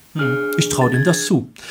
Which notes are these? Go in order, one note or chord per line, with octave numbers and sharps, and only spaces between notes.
D4 G#4 F6
A6
G#6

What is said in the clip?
Mhm. Ich traue dem das zu.